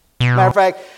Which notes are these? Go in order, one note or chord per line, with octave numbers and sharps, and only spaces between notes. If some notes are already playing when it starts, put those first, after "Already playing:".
B2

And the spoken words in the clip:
Matter of fact,